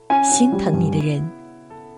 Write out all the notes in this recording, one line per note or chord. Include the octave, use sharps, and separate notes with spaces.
C#4 G#5
C#4
G3
G2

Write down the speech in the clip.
心疼你的人。